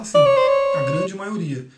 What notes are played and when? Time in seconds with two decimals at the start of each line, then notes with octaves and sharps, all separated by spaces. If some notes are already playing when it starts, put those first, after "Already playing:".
0.15 D5
0.26 C#5
0.37 C5
0.49 C#5